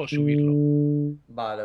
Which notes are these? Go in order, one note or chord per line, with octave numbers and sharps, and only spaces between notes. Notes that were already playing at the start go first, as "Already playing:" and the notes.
D3